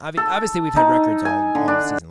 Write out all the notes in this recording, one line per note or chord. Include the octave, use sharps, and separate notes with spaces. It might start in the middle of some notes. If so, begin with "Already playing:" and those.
A4
D#4
G#5
D3
D4